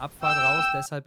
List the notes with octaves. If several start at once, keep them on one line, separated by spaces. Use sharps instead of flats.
G5 E6